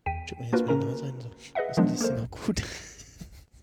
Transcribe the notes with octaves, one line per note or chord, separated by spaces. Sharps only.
E2 G5 B6 D#7
A#3 D4 F4 F#4 A#4 B4
C#3 C#4 A#4 A#5
G#4 B4 D#5 E5 F#5
D#3 F3 F#3 G#3 B3 D4
A#3 A4 A#4 C5